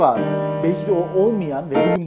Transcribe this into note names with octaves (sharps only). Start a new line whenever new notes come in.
D#3 G3 D4
F3 A3 D#4 A#4 F5